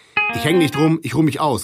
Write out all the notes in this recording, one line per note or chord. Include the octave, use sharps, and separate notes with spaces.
G#4
A#3
C4
G#4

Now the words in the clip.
Ich häng nicht rum, ich ruh mich aus.